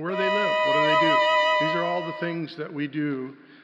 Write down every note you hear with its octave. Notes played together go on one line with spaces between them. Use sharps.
D#5 B5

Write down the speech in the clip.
Where do they live? What do they do? These are all the things that we do